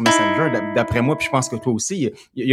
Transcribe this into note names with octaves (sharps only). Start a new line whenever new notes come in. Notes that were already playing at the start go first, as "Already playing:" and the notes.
D#4 E4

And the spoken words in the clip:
Messenger, d'ap- d'après moi, puis je pense que toi aussi, il y a- il y,